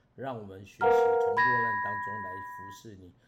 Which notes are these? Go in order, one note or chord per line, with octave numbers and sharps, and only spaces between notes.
A#4 B4 F5 F#5 A#5 F6
B5 G#6 A#6